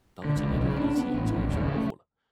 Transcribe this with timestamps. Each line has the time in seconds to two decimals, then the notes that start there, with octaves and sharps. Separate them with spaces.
0.25 D3
0.37 C#2
0.50 B1
0.64 C#3
0.80 D4
0.97 B3
1.14 A1
1.33 A#1
1.49 D#1
1.63 C#3
1.76 A3